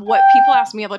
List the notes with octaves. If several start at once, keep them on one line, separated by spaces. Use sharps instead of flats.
G5